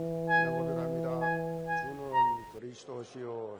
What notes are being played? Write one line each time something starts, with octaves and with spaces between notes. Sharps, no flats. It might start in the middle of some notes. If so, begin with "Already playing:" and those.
Already playing: E3
G#5
G#5
G#5
A#5